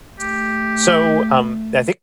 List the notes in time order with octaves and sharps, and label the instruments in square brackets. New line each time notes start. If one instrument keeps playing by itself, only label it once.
[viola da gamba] A3 [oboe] G4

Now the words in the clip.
So um, I think